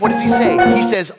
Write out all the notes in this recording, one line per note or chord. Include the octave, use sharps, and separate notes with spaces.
A#3 G#5
A#3
F#5
F4
F#5
A#3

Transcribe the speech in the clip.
what does he say? He says,